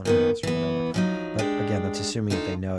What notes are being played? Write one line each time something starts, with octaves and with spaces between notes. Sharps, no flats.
A#2 D#3 B3
E3 B3
F3 F#3 D#4
G#3 D4 G4
D2 D#4 F4 A4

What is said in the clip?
in a house or whatever. But again, that's assuming that they know